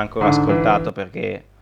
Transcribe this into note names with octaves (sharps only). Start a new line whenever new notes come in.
G#2 D3
E3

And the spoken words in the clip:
ancora ascoltato perché